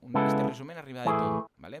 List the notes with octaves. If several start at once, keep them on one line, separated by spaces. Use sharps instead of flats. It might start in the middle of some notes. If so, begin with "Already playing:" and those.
C#3 G#3 B3 E4 A4
A2 E3 A3 E4 G#4